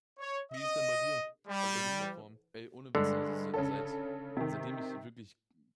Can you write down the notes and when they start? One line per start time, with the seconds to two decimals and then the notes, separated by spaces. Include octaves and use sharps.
0.18 C#5
0.52 D#5
1.48 G3
2.95 G2 D3 G#3
3.54 C#3 C#4 A4
4.37 C3 D#3